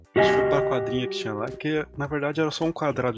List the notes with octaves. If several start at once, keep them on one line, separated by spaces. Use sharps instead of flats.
F#4 G4 D#5 E5 G#5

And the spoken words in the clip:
A gente foi pra quadrinha que tinha lá, que na verdade era só um quadrado